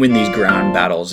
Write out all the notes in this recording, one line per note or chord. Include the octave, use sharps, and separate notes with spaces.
F4 D5 F5
D#2 F3 D5 A5 C6 F6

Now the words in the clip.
win these ground battles